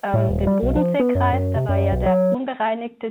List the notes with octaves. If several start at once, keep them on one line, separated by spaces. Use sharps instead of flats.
A2
D#1
G3
B1
F3
B3
F#2
F#2
C3
F#2
B1
F#3